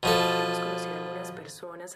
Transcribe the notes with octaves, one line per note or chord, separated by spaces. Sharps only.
B2 F3 A4